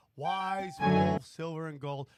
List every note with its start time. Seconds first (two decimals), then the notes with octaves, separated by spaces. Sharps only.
0.26 G5
0.80 F#2 D3 F#3 A3 G#5